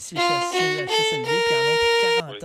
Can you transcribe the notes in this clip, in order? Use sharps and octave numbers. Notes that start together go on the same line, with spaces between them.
F4
F#4
A4
A#4